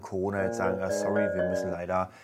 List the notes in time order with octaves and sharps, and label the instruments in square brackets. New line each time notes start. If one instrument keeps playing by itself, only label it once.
[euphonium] A#2 [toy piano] C5 D5
[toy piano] B4 C#5
[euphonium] G#2 [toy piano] D5
[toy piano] D#5
C5 D5
[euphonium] F#2 [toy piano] C#5 D#5
[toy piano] D5